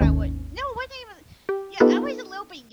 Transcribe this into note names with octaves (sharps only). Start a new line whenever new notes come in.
G#1 D#2 D#3 C#4
G4
B3 D#4 F4 G4 A4 B4